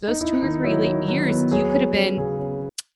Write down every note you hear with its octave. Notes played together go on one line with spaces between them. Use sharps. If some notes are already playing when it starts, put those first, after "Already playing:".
D#4
D#4 E4
D#3 D#4
F#3 E4
D#3 E4
F#3
B3
F#3 G#4
F#3
C#4
C#3 G#4
C#4